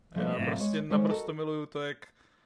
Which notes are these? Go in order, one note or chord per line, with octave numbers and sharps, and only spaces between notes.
F3 G3 A3 A#3 D4
A2 C3 F#3 F4 D5
G#3 C#5
D3 D#3 G3 G#3 C5 C#5
F#4 A4 A#4 D#5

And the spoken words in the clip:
Já yes. prostě naprosto miluju to, jak